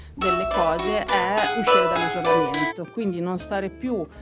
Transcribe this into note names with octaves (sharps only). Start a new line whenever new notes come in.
F#4 E5
B4 D5
F#4
B4 D5
G#4 F#5
B4 D5 E5
G#4 F#5
B4 D5
E4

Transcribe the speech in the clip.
delle cose, è uscire dall'isolamento, quindi non stare più